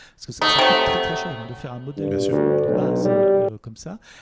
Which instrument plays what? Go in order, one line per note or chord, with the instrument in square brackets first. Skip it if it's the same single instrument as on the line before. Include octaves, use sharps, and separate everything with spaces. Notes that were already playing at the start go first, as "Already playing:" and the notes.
[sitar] A3 [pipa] D#4 F#4
[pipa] C3 F#3
[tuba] G2
D2
B1
G3